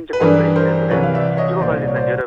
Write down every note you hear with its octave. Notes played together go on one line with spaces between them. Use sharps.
B4
G2 E3 G3 G#4 A#4
A#4 C5
C2 C3 E3 B4 C#5
F5
D5 E5
C#5 D#5
C2 A#2 G3 C5 D5
C#5
C5 D5